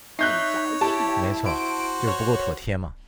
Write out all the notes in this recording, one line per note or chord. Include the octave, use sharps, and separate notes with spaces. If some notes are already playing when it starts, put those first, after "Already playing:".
D#4 C#5 E5 F#6 G6 C7
E4 G4 A5
F#4 C5 D7
C#5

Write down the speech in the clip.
挺矫情的。没错，就是不够妥帖嘛。